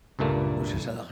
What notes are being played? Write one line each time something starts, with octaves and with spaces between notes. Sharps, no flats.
C#2 G2 A#2 A3 A#3